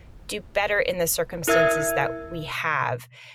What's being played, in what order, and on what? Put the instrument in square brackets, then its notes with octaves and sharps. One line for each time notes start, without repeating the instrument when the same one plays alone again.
[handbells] E4 A#4 E5 E6 G#6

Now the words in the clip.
do better in the circumstances that we have.